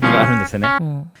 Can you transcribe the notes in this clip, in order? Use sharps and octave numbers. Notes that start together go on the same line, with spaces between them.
C2 A#2 F3 C#4
C#4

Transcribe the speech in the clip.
のがあるんですよね、うん。